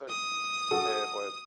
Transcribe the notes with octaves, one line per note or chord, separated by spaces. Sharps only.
D#6
F#4 A4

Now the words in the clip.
hacer, eh, pues